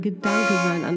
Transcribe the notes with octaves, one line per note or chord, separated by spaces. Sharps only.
C#4 F4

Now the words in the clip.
Gedanke sein an